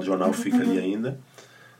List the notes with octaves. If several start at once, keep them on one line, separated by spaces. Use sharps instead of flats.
A3
A#3
B3
A#3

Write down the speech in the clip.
do jornal fica ali ainda.